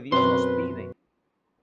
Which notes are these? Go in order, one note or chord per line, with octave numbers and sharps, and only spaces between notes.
F#2 B2 C4 F#4 B4 C6